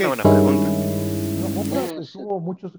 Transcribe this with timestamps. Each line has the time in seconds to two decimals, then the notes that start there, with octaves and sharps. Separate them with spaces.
0.25 G2 D#3 G#3 C#4 E4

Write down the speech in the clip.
una buena pregunta. No, Oprah Eh, estuvo muchos.